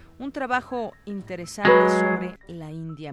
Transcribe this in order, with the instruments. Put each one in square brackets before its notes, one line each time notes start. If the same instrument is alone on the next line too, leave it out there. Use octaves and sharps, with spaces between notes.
[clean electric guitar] F#3 G#3 [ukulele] F#4 B4